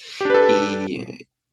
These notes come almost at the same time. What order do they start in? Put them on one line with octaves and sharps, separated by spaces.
G4 D4 B4 A4